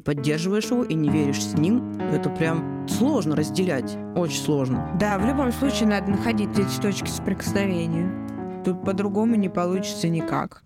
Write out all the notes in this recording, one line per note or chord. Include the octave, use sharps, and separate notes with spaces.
A3
A3
G#2
G#2
F#3
C#3
G#2
G#2
G#3
C#3
D#2
D#2
G#3
A2
C3
E2
A2
C#4
F#3
A2
G#3
G#3
E4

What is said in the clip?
поддерживаешь его и не веришь с ним, это прям сложно разделять, очень сложно. Да, в любом случае надо находить эти точки соприкосновения. Тут по-другому не получится никак.